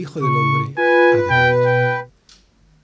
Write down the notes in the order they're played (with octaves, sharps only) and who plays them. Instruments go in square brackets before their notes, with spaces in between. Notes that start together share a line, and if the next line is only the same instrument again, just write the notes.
[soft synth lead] C#3 [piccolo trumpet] C#6
[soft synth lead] F4 [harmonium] B4 [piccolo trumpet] G#5
[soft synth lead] B2 [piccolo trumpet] G5
[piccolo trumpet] G5